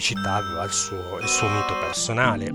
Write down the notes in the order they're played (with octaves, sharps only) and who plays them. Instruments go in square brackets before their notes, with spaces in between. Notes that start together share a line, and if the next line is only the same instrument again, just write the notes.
[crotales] E6 G6
[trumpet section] B3 C5 [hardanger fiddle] F#4 [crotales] E6 D#7